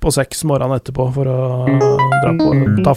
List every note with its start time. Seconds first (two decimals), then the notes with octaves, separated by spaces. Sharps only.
1.67 C#3
1.81 G#4
1.99 B5
2.12 F5
2.27 E3
2.39 D#4
2.52 C#3
2.66 G#2
2.78 F#3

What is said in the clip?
på seks morgenen etterpå for å dra på, ta